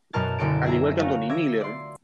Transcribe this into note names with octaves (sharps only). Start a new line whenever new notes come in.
F#2 B2 A#4 A5 F6 A6
F#1 F#2 D3 A4 A6 D7
G#4 E5 G#5 A#5
A3 C#4 F4 F#4
E5 D6 G#6 A#6
D5 C6